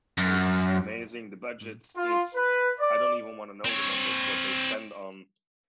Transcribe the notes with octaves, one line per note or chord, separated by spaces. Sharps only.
F#2
F4
B4
D5
C4 C#5